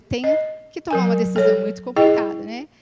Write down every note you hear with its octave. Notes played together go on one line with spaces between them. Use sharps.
D#5
F#3 A#4 G#5
A4 C#5
E4 G#4 D#5 G5